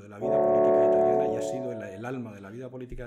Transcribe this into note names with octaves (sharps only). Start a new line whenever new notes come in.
D2 F#3 A3